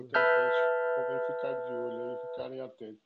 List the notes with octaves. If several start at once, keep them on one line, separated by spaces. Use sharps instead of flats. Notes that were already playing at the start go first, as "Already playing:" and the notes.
B4 E5 A5 F6 G6